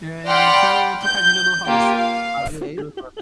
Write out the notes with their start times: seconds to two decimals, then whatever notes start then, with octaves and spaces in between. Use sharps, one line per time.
0.24 D5 F#5 G5 B5 C6 F6
1.04 G6
1.64 A#3 F4 G4
1.94 F5